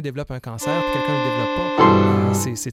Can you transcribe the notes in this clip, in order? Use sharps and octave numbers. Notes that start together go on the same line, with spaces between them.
D4 C5
G2 B2 E3 A4 C6